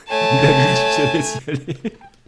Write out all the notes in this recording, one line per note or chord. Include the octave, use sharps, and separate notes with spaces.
A3 C#5 G#5 A5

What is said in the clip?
David, je te laisse y aller.